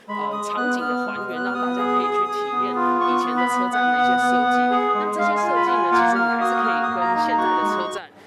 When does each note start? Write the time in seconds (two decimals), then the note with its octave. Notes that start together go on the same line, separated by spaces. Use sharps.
0.08 G#3 B5
0.32 G#3 D#6
0.57 B3 F#6
0.81 B3 F6
1.06 G#3
1.30 B3
1.36 F#6
1.45 F6
1.54 B3 D#6
1.78 G#4
2.02 G#4
2.28 G#4
2.52 B3
2.76 F4
3.00 B3 C#6
3.24 B3
3.37 B5
3.48 B3
3.73 B3 F#5
3.97 B3
4.21 B3
4.46 B3
4.71 G#4
4.94 G#3
5.18 G#3 F5
5.37 G#5
5.43 F4
5.56 B5
5.66 F4 F#5
5.73 G#5
5.92 A#3 F#5
6.15 A#3 F6
6.40 F#4 D#6
6.64 A#3 F6
6.83 D#6
6.89 A#3
7.01 A#5
7.14 D#4
7.19 A#5
7.38 F#4 C#6
7.62 G#3